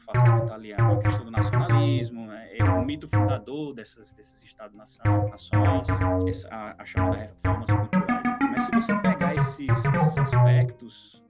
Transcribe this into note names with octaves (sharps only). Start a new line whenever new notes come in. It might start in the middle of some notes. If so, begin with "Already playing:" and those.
B2
A#2
A#2
G#2
G#2
G#2
B2
A#2
G#2
F#2
G#2
G#2
G#2
F#2
F#2
F#2
F#2
F#2
G#2
F#3
B3
B3
C#4
B3
A#3
G#3
F#3
F3
C#3
A#2
C#3
F3
D#3
C#3
B2